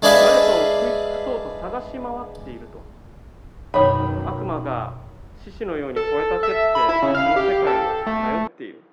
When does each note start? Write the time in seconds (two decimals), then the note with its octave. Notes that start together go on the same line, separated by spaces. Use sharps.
0.02 G#3 D4 G#4 B4 E5 F5
3.74 F#2 B2 D#3 C#5 B5
5.96 A4
6.43 E5
6.75 B5
6.89 E4
7.02 C#3
7.15 F5
7.36 G4
7.67 A4
8.07 A3